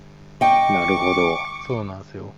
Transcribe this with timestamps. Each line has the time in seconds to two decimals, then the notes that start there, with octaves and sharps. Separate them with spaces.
0.41 D#5 G5 C#6 D6